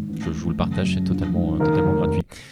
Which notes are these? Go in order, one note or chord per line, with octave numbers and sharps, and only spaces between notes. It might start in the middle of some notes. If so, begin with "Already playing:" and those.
Already playing: G#1
A1
A1
F#1
F#2
A#1
G#2
D#2 A#4
F1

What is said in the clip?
je je vous le partage, c'est totalement totalement gratuit.